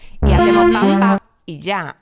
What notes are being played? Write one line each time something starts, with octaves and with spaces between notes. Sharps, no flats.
C#2
F4
G3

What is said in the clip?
Y hacemos pa, pa y ya.